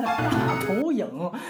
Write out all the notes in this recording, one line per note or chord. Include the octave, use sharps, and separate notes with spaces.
F5 F#5 G#5 A5 C#6 D6
B1 A#2 F#5 F#6
A2 C3 F#3 A4
A#5 D#6 E6 C#7
G#4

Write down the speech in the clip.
大投影，